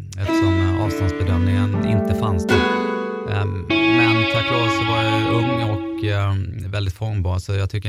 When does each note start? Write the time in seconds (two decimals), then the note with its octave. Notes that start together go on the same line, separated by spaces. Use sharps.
0.24 E4
0.82 D3
1.30 B3
1.73 G3 A3
2.49 B3 F#4 G#4
3.70 C#4 E4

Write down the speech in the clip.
eftersom eh, avståndsbedömningen inte fanns då. Ehm, men tack och lov så var jag ung och ehm, väldigt formbar, så jag tycker